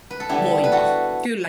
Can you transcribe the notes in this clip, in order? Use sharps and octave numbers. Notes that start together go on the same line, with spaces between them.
B4
A4
D3 G3 B3 E4 G4
B4
F#4 A4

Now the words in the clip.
voima. Kyllä.